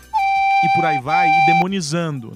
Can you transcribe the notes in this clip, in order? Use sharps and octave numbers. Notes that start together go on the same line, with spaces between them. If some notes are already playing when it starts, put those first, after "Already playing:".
A5
G5
G5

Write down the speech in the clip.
e por aí vai, e demonizando,